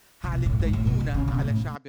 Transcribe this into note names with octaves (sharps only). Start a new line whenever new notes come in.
C#3
B2
A2
G#2
A2
B2
C#3
C#3
B2
A2